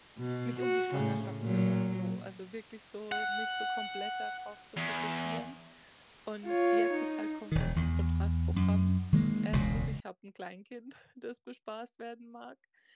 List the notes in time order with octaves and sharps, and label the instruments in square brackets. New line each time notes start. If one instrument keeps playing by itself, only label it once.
[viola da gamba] B2
F#4
A2 C#3
A#2 F#3
[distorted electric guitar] F#5
E2
[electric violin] F4 C#5
D#4
[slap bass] E1 D#3
E2
F#2
D#3 G#3 A#3
E1 C#2 B2